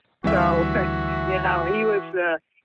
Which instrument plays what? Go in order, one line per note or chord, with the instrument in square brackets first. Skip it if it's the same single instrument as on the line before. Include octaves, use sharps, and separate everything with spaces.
[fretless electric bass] D2 G3 C4 [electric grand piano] E3 E5 [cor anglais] F#4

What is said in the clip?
So, you know, he was uh,